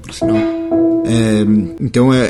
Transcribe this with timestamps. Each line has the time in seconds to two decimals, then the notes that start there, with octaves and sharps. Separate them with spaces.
0.22 E4
0.71 E4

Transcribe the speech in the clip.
Por sinal. É, então é.